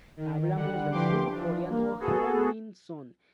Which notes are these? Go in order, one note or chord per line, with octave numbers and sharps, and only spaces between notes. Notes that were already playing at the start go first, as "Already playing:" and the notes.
D#3
D3 G3 F#5
D3 E3 F3 G4 C6 D6
E3 F3 D4
A#3
B3 F#4 G#4 A4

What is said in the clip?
Hablamos del surcoreano Heon-min Son